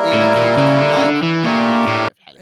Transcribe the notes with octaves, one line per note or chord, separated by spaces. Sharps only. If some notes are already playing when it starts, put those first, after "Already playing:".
Already playing: G3 A#3 E4 A#4
A2
A#2
C#3
D3
C#3
D3
E3
A#2 A3 D4 G4 A#4
A2